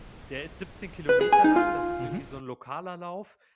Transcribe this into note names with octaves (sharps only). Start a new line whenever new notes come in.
B4
G#4
G#5
D#4
F4